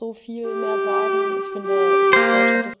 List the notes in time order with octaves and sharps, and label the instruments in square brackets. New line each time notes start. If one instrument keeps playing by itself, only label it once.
[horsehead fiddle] G4
G4
[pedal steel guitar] A#3 C5